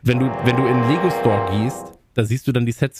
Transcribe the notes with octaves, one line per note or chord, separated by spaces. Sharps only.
E2 A#2 F#3 G3 A#3 C4